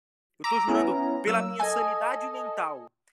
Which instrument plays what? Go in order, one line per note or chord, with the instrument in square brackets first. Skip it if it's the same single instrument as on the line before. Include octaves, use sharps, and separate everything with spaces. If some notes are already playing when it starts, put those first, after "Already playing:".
[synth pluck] A#5 [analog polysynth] D6 E6
[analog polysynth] B3 C#4 E4
[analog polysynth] F#3 A#3 [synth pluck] E6
[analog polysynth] A4 D#5 [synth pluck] G#5